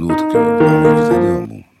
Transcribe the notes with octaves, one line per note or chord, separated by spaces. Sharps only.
D#4
A#3
D#3
A#3
F3